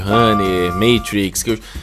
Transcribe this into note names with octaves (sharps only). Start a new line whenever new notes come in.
F5 D6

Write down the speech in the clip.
Runner, Matrix, que eu,